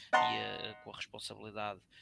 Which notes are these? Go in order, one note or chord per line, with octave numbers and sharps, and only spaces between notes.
D#5 F#5 A5 A#5 C6